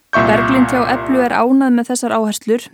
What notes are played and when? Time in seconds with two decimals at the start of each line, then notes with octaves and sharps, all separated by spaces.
0.13 C2 A#2 E5 C#6 G6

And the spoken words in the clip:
Berglind hjá Eplu er ánað með þessar áherslur.